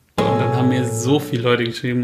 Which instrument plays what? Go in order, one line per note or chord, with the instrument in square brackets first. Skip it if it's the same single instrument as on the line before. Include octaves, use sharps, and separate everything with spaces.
[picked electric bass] A2 F3 [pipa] G#3 [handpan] A#3 A4 C#5